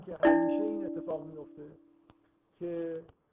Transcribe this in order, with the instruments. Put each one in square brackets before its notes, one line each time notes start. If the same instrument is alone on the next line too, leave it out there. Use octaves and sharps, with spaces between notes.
[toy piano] D4 E4 D5